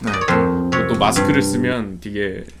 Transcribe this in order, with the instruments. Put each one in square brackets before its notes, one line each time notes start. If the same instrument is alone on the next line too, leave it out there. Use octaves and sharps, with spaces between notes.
[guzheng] D#5
D5
C#5
F2 C5
C3 C#5
G2